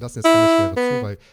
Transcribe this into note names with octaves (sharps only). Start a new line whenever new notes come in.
E4
B3